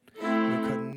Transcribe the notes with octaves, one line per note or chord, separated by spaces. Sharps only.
A3 C4 E4 A4